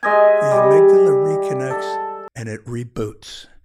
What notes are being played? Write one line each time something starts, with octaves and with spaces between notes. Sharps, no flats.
G#3 D#5 E5 G#5
G3
A4